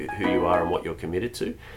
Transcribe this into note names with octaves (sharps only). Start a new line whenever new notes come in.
G#5
B3 D#4 F#4 B5
G#5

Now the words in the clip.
who you are and what you're committed to.